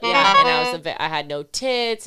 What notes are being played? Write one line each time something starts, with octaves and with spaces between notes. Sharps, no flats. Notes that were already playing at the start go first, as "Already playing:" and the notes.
A#3
C#4
G3
C#5
B3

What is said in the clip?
Yeah. Mm-hmm. And I was a I had no tits.